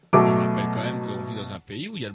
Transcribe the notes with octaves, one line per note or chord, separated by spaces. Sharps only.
B2 F#3 A3 D6